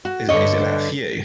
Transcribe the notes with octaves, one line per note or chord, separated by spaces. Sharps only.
F#4
G2 D3 F3 C#5 D#5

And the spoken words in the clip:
Is, is it that few?